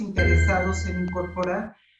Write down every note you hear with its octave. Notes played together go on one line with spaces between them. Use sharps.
E2 G6 C7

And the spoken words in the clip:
interesados en incorporar